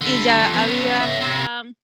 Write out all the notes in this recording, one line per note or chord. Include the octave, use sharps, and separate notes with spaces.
D3 G3
F2
C#3 B3
C#5 E5
C3 C4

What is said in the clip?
Y ya había